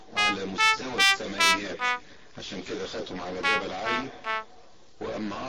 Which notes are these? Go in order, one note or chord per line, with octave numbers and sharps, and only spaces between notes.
G#4
A4
G4
E4
B3
C#4
A3
A3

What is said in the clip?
على مستوى السمائيات عشان كده خدهم على جبل عالي وأما